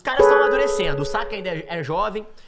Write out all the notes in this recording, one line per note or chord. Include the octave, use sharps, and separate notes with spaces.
G#4 A4 B4 C#5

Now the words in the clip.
caras estão amadurecendo. O Saka ainda é, é jovem.